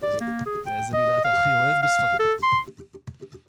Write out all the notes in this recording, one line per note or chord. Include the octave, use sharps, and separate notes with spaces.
D5
A#3
G#4
G5
D#5
F5
F5
A4
C6